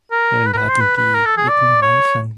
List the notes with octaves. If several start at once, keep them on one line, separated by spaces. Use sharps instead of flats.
A#4
B4
A#4
B4
C5
B4
B4
A#4
A4
G#4
D5
C#5